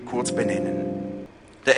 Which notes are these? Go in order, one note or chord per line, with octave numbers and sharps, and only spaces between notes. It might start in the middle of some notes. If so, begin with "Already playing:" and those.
A1 G2 C3 F3 C5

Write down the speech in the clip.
kurz benennen. Der